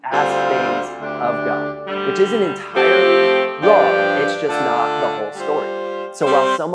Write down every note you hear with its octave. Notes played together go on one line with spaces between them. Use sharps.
D2 D3 G3 C4 F4
D2 D3 A3 D4 G4
D2 D3 G3
F3 A3 C4 G4
G2 F3 D4 G4 D5
D3 A3 F4 A4 D5
G3 F4 C5
G3 C4 G4 C5